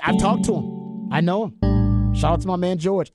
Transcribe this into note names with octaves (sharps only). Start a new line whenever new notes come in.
C#3 F#3 G3 A3
A#1 A2 G3 D4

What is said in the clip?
I've talked to him. I know him. Shout out to my man George.